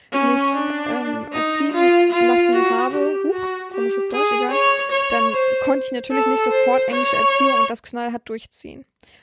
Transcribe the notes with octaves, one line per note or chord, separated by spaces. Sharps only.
C#4
D4
D#4
F4
F4
F#4
G4
F#4
G4
G#4
C#5
C#5
C5
A4
C5
C#5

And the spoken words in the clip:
mich ähm, erziehen lassen habe, huch, komisches Deutsch, egal, dann konnte ich natürlich nicht sofort englische Erziehung und das knallhart durchziehen.